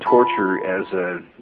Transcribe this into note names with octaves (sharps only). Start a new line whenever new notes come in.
F4 A5 B5